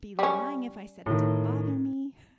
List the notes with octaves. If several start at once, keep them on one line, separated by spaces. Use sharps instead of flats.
G3 C#4
A2 D#3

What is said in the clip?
be lying if I said it didn't bother me,